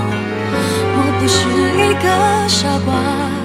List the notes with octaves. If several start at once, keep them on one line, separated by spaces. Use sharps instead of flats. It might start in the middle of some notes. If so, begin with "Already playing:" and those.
A4
G4
F#4
C#4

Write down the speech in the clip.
我不是一个傻瓜，